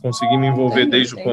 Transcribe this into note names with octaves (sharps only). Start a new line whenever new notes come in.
C#6
F5
G#5